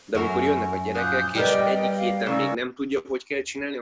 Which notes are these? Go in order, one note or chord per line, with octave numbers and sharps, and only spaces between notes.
F#2 A3 F#4 A#4
A#2 F3 D#6 F#6 G6
G3 B3 G4 A#4 D5 D#5 G5
F5
C#3 C#4 A#4 D5 E6